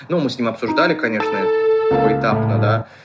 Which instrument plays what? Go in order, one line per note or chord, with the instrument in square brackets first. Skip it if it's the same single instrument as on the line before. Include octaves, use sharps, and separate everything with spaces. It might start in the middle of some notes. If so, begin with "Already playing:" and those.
[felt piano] D#4
[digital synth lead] A4
[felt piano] C#2 A#3 F5
[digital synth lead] A2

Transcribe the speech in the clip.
Ну, мы с ним обсуждали, конечно, поэтапно, да,